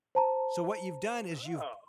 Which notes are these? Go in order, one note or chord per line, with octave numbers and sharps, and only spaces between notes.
C5 A5 A#5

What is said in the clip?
So what you've done is you've Oh.